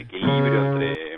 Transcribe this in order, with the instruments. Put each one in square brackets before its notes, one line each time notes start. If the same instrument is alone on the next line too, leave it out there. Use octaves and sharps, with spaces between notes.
[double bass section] C#3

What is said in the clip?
equilibrio entre,